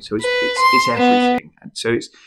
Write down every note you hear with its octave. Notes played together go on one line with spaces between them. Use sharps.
B4
C6
B3